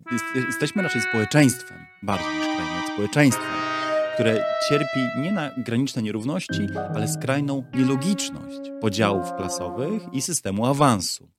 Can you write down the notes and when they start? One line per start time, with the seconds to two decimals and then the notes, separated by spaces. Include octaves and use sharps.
0.07 E4
0.77 F#4
2.11 D#4 G5 B5 D6
3.31 G#2 C3 D#4
3.82 D#5
4.27 E5
6.49 G2 E3 G3 C4 D#4 G6
6.75 G#4 D5 D#5 F#5
6.90 D#3
7.25 B2
7.73 C#4
8.97 F3